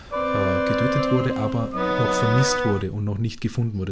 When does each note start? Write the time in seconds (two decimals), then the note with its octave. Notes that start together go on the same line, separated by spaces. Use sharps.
0.13 C4 B4 D5
1.73 F#3 B3 D#4 D#6